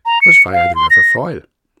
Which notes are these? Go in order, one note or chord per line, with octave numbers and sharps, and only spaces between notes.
A#5
C#7
F5
C6
A#6